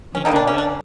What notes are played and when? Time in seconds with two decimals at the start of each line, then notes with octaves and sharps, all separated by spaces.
0.15 C#4
0.25 D3 G3 A#3 D#4
0.36 D4
0.47 C#4
0.58 D4